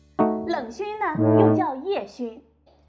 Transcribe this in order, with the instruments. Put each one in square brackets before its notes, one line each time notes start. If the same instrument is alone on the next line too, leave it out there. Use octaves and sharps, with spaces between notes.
[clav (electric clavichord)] A3 D#4 F#4
[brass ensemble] A2 [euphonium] D#4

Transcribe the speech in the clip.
冷熏呢，又叫夜熏，